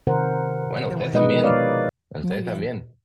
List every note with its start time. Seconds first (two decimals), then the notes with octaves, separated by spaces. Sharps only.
0.07 C3 D#3 C4 A#4 C5 F#5
1.13 B2 F3 G#3 D#4 B4 D#5
1.41 D#4 A#4 B4 C#5 D5 F5